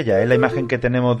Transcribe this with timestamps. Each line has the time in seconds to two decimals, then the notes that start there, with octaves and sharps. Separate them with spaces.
0.10 A#4
0.32 A4
0.52 F4